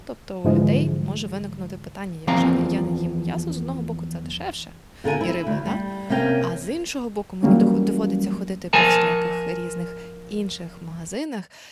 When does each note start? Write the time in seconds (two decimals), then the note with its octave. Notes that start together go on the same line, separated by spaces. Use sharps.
0.44 G#2 D3 E3 F3 G#3
2.27 E2 F3 A#3 C4 F5 A#5
5.04 A#2 D3 A#4 G#5
5.21 E4
5.47 D2
5.65 G3
6.10 C3 A#3 C#4 G5
7.43 E3 F#3 G3 A#3 C#4
8.73 F3 A#4 G#5 A5